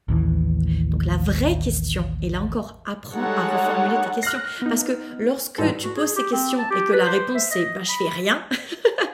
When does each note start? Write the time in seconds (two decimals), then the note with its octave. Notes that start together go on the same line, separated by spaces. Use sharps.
0.08 A1 D#2 E3
3.14 G3 G#3 D#4 A4 C#5 F#5
4.23 F6 F#6 A#6 C7
4.62 B3 D#4
5.58 G#2 E3 G3 A4
5.83 F#4
5.96 G#4
6.16 G4
6.33 C4
6.58 A5
6.70 G4
6.93 B4
7.05 C5
7.35 E5
7.51 D#5
7.89 B5